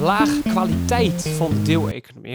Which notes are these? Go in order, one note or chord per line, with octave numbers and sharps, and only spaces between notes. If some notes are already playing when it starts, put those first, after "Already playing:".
Already playing: G3
D4
A3
F2
F3
D#3
G#2